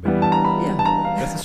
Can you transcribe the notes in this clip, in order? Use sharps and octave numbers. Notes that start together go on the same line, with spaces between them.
E3 G3 B3
A5
A#5
B5
A5
A#5
F5